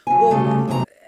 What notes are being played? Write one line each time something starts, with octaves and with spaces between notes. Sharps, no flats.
F#3 G#5
D2 C#3 G3 A3
E2 C3 F#3 G4 A#5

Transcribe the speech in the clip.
og